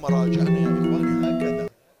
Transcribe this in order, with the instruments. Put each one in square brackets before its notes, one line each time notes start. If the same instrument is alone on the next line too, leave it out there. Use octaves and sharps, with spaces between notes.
[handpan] F3 [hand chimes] G#4
[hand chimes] E4
[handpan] E3
[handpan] F3 [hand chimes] G4
[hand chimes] B3
E4
B3
E5
G#4